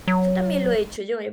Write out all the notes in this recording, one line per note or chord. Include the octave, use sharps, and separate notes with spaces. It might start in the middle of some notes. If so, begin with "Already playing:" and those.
F#3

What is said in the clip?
esto también lo he hecho yo, ¿eh?